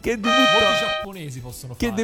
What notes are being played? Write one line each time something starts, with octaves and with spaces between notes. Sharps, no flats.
D#5 G5